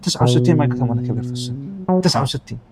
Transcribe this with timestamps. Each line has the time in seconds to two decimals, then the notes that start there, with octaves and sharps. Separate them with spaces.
0.21 B2
1.55 C#3
1.66 G3
1.78 F#3
1.88 F#3